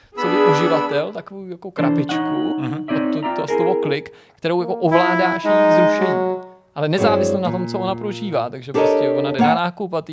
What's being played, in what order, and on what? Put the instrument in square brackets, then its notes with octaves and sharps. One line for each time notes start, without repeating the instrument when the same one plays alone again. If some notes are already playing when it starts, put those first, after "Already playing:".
[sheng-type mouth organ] B3 B5 E6 [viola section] D4 G#4
[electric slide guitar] E3 D4 A4 C5
D#4 C#5 D#5 F#5
C4 D#4 C#5 D5 E5
C4 F4 D5 E5 A#5
C4 E4 G#4 A#4
[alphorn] A#3
[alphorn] F3 [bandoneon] E4
[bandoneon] G#3 [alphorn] D#4
[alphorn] F#3
[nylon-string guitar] G2 F#3 G#3 B3 C4 E4
A#2
D4 G4 A4 A#4 C#5 D#5
A#3 B3 C#5 F#5